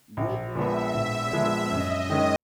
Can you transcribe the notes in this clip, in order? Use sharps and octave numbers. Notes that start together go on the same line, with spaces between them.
A#1
A#2 F3 G#3 B3 E5
A#1
A#2 F3 G#3 B3
F#2 D#5
D#3 G#3 C#4